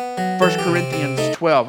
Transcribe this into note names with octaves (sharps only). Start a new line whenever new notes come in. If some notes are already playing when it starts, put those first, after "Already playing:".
Already playing: B3
F#3
E3 A4
G4
C3
C4
C3 C4
A3 D#4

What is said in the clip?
1 Corinthians 12.